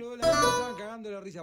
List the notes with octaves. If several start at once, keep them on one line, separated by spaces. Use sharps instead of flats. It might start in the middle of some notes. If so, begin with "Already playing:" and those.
E4
D4
B4